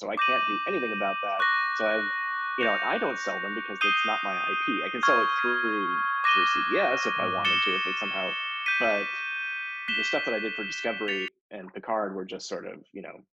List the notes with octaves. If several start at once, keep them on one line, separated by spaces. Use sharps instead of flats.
D6 G6 A#6 D#7 F#7
C#6 F#6 A#6
G6 A#6 C#7 F7
D#6 G6 C7 D#7 G7
C#6 F6 G#6
D6 F#6 A#6 D#7 G7
A6 C#7 E7 G7
G6 B6 D#7
F#6 B6 E7 G7
A6 C#7 F7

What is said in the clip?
So I can't do anything about that. So I've, you know, and I don't sell them because it's not my IP. I can sell it through through CBS if mm-hmm. I wanted to, if it's somehow, but the stuff that I did for Discovery and Picard were just sort of, you know,